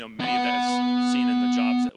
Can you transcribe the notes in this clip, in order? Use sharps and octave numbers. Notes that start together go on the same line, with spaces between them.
B3 F#5